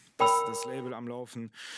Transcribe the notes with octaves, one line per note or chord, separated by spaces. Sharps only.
A#4 G5 B5 E6